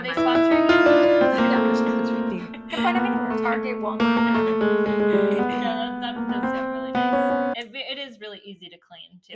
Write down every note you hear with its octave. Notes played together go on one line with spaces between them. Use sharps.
E4
E4
D#4
F4
D4
D4
C4
A#3
A3
A#3
B3
A#3
A3
A#3
A#3
A3
G#3
G#3
G#3
G3
B3
A#3
B3
C4
B3
C#4
C#4